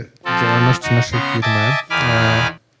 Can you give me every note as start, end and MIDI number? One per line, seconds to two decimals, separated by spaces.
0.25 0.75 53
0.25 0.75 60
0.25 0.75 69
0.83 1.03 63
0.83 1.03 66
1.12 1.36 49
1.12 1.36 59
1.12 1.36 82
1.12 1.36 84
1.42 1.79 75
1.42 1.79 76
1.42 1.79 80
1.42 1.79 81
1.42 1.79 86
1.90 2.47 40
1.90 2.47 51
1.90 2.47 80
1.90 2.47 83
1.90 2.47 86
1.90 2.47 89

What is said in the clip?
działalności naszej firmy. E,